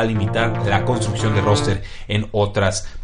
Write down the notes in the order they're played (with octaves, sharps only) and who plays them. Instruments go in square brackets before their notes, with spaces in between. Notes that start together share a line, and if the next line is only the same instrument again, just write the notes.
[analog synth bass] A2 [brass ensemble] F3
[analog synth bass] A#2
A2
A#2
A2
A#2
A2
A#2
[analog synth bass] A2 [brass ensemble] D3
[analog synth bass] A#2
A2
A#2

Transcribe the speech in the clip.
a limitar la construcción de roster en otras